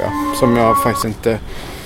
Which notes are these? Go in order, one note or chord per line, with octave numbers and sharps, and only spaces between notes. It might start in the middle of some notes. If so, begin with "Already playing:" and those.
Already playing: D4
C#4 C6
C#4
C#4 C#6